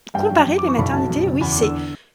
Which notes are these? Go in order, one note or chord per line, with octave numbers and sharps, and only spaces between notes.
G2 G5
F#3
F#2
E3 D6
C#6
B1 B5
B2 A5
F#2
C#3
E2 B5
D6
D3
E6